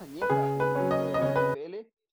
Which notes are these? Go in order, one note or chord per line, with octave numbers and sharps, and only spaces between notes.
B4
C#3 G#4
B4
F#3 C#4
D#5
D#5
C#3 C#5
B4